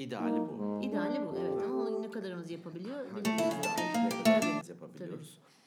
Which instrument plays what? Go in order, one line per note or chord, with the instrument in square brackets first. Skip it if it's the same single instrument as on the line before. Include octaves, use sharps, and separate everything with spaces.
[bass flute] A#3 [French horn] D#4
[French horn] G#2 [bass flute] G#3
[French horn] D4
[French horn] F2 [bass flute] G4
[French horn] A3
[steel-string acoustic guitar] A3
E4
C#3
A5
D#4
A#3
G4
A3
D4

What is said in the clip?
İdeali bu. İdeali bu evet, ama ne kadarımız yapabiliyor Hani bilemiyorum. biz dahil ne kadar Tabii, yapabiliyoruz.